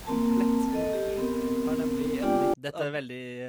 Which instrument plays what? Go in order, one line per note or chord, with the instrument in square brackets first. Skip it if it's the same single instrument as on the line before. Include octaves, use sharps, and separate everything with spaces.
[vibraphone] A#3 C4 A#4 A5
A4 D#5
G4
B3 C4 A#4
G#3 D4 F4 G4 D5 G5